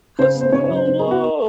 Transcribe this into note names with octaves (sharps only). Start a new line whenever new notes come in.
C#3 C5
B3
C5
C#3 C#5
C#5
F#3
C5
C#3 C5
G#4
B3
F#4